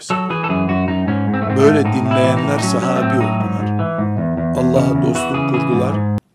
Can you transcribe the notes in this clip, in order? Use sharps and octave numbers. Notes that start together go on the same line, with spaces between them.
F#3 A4
E3 G#4
A4
F#2 G#4
F#2 F#4
F#2 D#4
G#2 C#4
G#2
C4
A3
G#2 C4
A3
G#2
A2 D#4
A2
E4
E3
D#4
A2
D#4
F#3 C#4
F#3 C#4
A3
A2 C4
F#3 D#4
G#2
G#2
E3
G#2
E2
E2
E2
C#3
E2
E3 F#4
C#3 G#4
E3 G#4
G#2
G#2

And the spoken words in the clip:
sellem. Böyle dinleyenler sahabi oldular Allah'a dostluk kurdular,